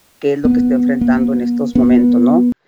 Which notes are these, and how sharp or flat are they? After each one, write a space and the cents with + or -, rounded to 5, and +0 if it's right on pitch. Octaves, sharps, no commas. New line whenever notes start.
B3 +0
B3 -45
B3 -20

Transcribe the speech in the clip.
qué es lo que está enfrentando en estos momentos, ¿no?